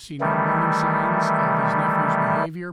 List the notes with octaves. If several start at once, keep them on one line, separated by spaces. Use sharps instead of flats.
D#3 E3 G3 A3